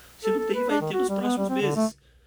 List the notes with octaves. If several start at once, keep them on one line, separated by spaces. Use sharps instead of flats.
A4
A4
B4
D4
D#3
F#4
G3
B3
G3
C4
D3
A3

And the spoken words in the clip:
Se não tem, vai ter nos próximos meses.